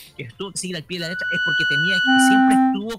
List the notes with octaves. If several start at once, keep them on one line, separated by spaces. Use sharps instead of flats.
F#6
C4